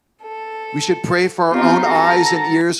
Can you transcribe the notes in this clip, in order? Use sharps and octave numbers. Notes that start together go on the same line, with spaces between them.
A4
B3 C4 D#4 F4 G4
F#4 A4 A5 A#5